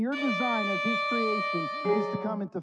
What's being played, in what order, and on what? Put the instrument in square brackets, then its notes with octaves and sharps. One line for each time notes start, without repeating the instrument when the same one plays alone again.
[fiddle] D5 D#5
[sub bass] F#3 [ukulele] G#4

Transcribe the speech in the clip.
your design as His creation is to come into